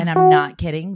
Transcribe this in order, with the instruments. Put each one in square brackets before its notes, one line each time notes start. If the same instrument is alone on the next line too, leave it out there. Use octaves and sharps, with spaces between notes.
[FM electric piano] F#4